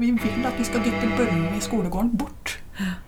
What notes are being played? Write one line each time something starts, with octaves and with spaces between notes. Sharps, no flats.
G2 E3